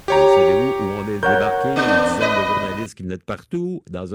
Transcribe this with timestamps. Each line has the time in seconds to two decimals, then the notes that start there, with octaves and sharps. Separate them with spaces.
0.08 G4 C#5 A#5
1.23 A#4 C#5 F#5 G6
1.76 B3 D4
2.20 B4 D#5